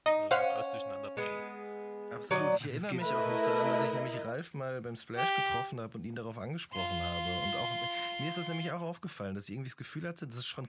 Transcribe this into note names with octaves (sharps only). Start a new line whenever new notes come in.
D#4 D#5
C#4 C5 F5 F#5
G#3 B3
F#3 D5 D#5
A3 E4 A#4 B4 D#5
G4
F4 C6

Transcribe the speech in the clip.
äh, alles durcheinander bringen. Absolut. Ähm, ich also erinnere mich auch noch daran, dass ich nämlich Ralf mal beim Splash getroffen habe und ihn darauf angesprochen habe. Und auch mir ist das nämlich auch aufgefallen, dass ich irgendwie das Gefühl hatte, das ist schon